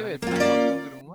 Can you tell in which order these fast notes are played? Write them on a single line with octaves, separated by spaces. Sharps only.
A#3 F4 C4 C#4 D5